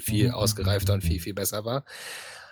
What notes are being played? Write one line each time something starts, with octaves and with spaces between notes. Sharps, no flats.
A2
B2
A2
G2
G2
E2